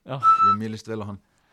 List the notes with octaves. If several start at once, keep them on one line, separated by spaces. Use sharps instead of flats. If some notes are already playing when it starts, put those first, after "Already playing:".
E6